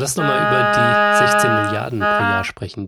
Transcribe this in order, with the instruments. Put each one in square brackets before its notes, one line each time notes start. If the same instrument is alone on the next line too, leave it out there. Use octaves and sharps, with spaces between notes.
[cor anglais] G#3
G#3
A#3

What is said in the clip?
lass nochmal über die 16 Milliarden pro Jahr sprechen,